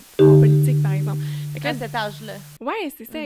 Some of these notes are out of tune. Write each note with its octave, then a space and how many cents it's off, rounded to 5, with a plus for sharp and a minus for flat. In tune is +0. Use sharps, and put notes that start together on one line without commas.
D3 +0 D#4 +0 G4 +0